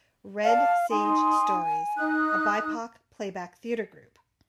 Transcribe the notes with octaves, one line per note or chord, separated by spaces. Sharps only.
D5 F5 A5
D#4 G#5 C6 D#6
D#4 D#6 F#6